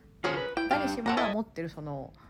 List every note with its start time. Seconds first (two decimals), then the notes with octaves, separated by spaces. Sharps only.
0.24 C#4 F4 G#4 A#4 C5 C#5
0.37 B4
0.57 E4 G5
0.71 D4 G4 F5 G5
1.06 A#3 C4 C#5 F#5 A5 A#5
1.17 E4 A4 C#5 D#5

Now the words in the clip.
うん、誰しもが持ってるその